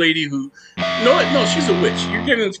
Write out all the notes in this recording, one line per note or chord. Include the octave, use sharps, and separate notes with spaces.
F2 E5